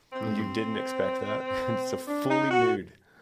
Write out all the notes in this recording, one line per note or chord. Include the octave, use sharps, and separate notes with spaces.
C4
D4
D#4
F#4